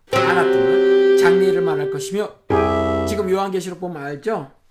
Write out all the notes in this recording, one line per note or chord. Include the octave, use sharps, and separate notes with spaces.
F#3 C4 G4
C2 F2 G4 G#4 E5